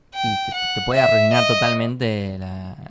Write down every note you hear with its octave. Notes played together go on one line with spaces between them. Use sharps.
G5
F#5
E5
D#5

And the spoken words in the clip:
y te, te puede arruinar totalmente la,